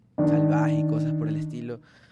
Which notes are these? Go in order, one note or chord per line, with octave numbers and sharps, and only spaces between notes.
D#3 D4